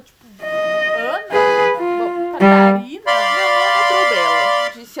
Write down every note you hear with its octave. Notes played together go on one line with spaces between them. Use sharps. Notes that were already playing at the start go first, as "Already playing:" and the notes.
D#5
G#4 B4
F4
G3
D5 F5 B5 C6